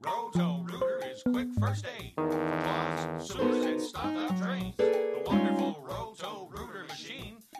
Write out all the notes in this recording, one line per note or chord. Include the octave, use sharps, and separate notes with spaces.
A#5
F3
C5
B3
G#2
E2 D#3
B3 D#4 F#4 A4 A#4 C5
D#4 G#5
F#3
A#3 G#4 A4 B4 D5
G3 G#3 C#4 D#4 F4 C#5